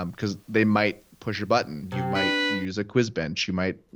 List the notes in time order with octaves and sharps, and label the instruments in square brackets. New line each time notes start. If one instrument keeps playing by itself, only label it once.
[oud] C3
[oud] D4 [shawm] B4